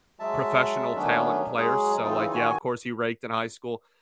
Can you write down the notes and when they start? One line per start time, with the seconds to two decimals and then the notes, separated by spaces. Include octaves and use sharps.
0.19 F#3 G#3 E5 A5
0.95 D#3 F#3 A3 B3 C#4 D4
1.56 F#3 G#3 G#4
2.03 C#3 E3 C4 D#4 F4
2.33 D#3 F#4 G#5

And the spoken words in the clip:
professional talent players. So, like, yeah, of course, he raked in high school,